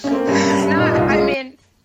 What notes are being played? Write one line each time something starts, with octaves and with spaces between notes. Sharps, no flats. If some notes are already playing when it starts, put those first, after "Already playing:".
C#4
A#3 C4
G2 C#4
G2
G2
A#2 D#4
D#4
C2 F4
G#3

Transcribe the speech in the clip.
I mean,